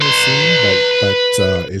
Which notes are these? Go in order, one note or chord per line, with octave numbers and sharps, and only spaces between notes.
B4 C6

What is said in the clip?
this scene but but uh it